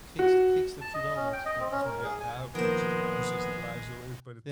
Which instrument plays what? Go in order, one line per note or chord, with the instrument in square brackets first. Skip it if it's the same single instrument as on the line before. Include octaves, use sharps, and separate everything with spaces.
[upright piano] F#4
[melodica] A5
D#5
C#4
G5
D#5
C4
C#4
A#4
G#4
G#5
[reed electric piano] D#3 F3 A#3 [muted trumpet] G#3 [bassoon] B3 [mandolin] A#4 C5